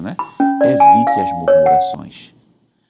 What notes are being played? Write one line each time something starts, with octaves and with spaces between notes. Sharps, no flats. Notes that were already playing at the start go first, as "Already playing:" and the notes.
B5
C#4
D5
G#5
F5
C#5
F#5